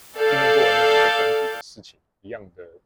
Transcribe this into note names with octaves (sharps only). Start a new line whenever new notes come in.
A4 D5 F5 G6